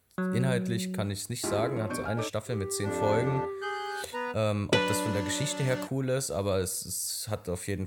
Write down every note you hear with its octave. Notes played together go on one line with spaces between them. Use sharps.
F#3
D#2 G#3 E4 F4 G4
G#3 C#4 E4 F4 G#4 A4
F3 C#5
F1 B2 D4 C#6 G6 D7
G#5 F6
D4 D#4 A4 C#5 D6
G4
F2 D4
G#4 F#6 G6
B3 B4 A#5
F#3 D4 B4 D5